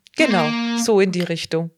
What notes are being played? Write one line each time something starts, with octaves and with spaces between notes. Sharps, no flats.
C4
A#3